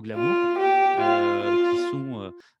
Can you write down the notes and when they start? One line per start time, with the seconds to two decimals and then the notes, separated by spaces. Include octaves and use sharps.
0.16 F4
0.59 G4
1.01 F4
1.43 F4